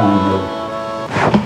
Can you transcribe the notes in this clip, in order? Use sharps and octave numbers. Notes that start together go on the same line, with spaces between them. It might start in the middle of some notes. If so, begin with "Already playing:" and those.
Already playing: A3 C#4 E4 B4
A3 E4 C#5